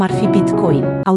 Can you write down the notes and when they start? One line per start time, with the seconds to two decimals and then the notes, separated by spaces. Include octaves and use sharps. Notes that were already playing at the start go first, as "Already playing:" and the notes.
0.09 C#2 B2 F#3 F#4
0.24 E4
0.39 F#4
0.53 G#4
0.68 C#2 C#3 G#3 F#4
0.83 C#4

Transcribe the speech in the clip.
ar fi Bitcoin, au